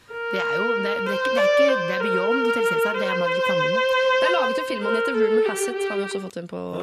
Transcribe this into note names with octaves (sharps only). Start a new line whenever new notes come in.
A#4
C5
D5
C5
A#4
C5
A#4
A4
G4
G4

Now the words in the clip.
Det er jo det er, det er ikke, det er, ikke, det er beyond Hotell Cæsar, det er Margit Sandemo. Det er laget en film om dette. Rumor Has It har vi også fått inn på